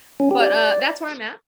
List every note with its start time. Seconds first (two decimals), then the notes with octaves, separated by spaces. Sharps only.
0.20 C#4
0.31 G4
0.42 D5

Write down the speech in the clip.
But uh that's where I'm at.